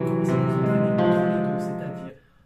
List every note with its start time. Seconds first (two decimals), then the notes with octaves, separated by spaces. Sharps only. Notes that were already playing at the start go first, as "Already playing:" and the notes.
Already playing: C3 E3 F#3
0.29 C3
0.63 G#3
0.98 F3 G#3